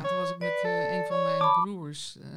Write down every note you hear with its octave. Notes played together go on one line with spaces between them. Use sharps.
C#5
B4 D5
A4
C#5
A5 B5 D6